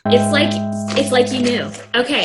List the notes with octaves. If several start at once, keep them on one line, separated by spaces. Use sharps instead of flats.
G#2 G#3 E5 G5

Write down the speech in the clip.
It's like it's like you knew. Okay,